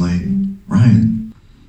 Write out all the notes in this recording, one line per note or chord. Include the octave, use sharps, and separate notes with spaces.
G3
A3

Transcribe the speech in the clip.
like, Ryan,